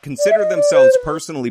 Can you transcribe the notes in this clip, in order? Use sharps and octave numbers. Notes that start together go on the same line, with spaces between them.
D5
E5
D#5
D5
C5
C5
B4